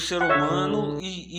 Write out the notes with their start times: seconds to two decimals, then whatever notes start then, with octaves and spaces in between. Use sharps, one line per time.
0.21 F#5
0.29 D3 C#5 E5
0.50 D3
0.70 D3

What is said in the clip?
ser humano e,